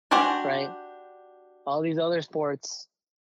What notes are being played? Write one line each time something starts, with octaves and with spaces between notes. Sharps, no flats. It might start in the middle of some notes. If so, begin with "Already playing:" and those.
D4 F#4 G4 C5 G#5